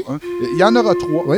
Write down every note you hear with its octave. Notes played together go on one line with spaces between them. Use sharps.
F4